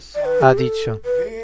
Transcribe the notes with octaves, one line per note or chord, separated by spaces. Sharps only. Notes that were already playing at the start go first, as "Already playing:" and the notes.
D5
B4
G4
A4
B4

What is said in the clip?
ha dicho,